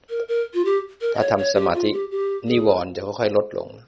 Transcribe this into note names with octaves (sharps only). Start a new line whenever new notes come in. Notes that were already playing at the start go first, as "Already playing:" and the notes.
A#4
A#4
F4
G4
A#4
D#5
C#5
C#5
G4
F4
G4
G4
G#4